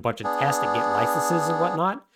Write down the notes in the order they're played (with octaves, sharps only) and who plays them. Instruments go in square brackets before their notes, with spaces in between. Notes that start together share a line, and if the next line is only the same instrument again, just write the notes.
[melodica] B3 D4 G#4